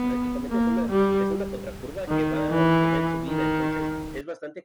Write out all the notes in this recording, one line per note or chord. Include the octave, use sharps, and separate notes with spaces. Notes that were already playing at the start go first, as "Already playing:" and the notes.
Already playing: B3
A#3
G3
D#3
E3
D#3